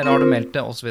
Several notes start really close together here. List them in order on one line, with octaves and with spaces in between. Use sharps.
C4 A#4 F4 C5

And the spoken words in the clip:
Eller har du meldt det? Osv.